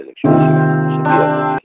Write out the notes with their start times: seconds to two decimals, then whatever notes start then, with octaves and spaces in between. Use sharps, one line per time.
0.24 C3 D#3 A#3 C4 F4
1.05 C4 D4